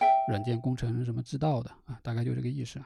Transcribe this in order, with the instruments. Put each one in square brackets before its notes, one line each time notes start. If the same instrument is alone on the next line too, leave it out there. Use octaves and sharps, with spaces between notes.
[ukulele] E5 G5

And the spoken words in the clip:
软件工程什么之道的啊，大概就这个意思。